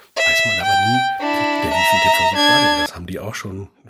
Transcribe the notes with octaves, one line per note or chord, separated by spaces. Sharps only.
E5
G5
D4 E4
E5 A#5
D4 G#6